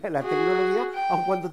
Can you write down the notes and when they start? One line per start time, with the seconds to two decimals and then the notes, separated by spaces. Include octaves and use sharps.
0.22 F#4 G#4
0.95 G5